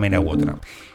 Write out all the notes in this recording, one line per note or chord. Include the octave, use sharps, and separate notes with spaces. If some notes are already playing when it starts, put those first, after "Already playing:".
Already playing: C5
G2
D3 A3 C4